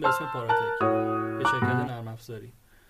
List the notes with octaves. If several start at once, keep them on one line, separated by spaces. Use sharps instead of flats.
C5 A5 E6 F6
A#4 A5 F#6
A2 F#4 C#5 D#6
A#5 D6 F#6
B2